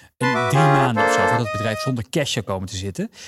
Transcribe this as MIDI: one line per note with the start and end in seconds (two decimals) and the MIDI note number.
0.22 0.34 71
0.22 0.34 81
0.22 0.34 84
0.34 0.49 66
0.34 0.49 71
0.34 0.49 76
0.34 0.49 86
0.54 0.85 61
0.54 0.85 65
0.54 0.85 67
0.54 0.85 68
0.96 1.37 58
0.96 1.37 62
0.96 1.37 69
0.96 1.37 72
1.45 1.88 75
1.45 1.88 87